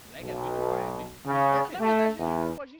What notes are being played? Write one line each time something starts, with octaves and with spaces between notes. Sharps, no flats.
B1
C#3
A3
E2